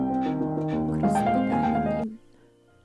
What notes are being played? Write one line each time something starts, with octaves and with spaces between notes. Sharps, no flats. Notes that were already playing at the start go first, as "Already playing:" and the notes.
Already playing: C2 G5
C4
D#3
D#3
D#3
D#2
D#2
G#3 F5
A#2 G5
F5
C4
D#2 G#5
D#2 G5
F5
D#5